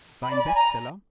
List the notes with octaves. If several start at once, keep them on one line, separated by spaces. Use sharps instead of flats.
B5
D5
B5
G#5
A#5